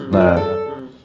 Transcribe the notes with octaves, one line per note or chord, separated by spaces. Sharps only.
F4
D5
C5
A4